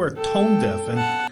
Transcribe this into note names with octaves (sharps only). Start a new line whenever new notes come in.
A4 G5
F#5 A5